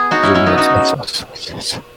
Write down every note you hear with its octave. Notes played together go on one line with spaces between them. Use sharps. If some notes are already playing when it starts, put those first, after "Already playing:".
Already playing: B3 G#4
D#4 F#4
C#4 E4
C#4 E4
B3 D#4
D#4 F#4